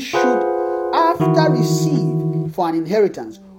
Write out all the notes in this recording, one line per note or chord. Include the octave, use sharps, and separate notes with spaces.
F4 G#4 B4 C5 F#5
D#3 E3 E4 F#4